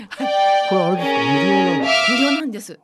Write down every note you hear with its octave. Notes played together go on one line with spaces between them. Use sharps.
D5 G5
C#4 G#4 A#4
E5 F5 D6 E6 F6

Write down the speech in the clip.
はい、これあれですか？無料なんですか？無料なんです。